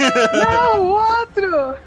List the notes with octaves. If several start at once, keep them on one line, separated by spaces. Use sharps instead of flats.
E5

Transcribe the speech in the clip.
Não, o outro!